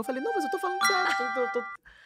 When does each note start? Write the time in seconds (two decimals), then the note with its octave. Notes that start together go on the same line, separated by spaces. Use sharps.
0.06 G5
0.81 D6 F6 B6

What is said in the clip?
Eu falei, não, mas eu tô falando sério. tô- tô- tô-